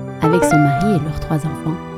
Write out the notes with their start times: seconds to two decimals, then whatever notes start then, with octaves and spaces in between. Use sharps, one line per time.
0.24 A4
0.33 A#4
0.42 D4
0.51 F5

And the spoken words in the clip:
avec son mari et leurs trois enfants,